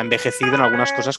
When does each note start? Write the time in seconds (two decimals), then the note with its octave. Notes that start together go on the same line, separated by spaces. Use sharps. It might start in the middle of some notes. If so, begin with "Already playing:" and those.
Already playing: B4
0.43 G#4
0.53 B4
0.63 B4
0.73 C#4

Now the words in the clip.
envejecido en algunas cosas